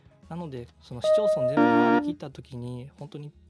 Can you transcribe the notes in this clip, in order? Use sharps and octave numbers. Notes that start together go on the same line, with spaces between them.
D#5
A#3 D4 F4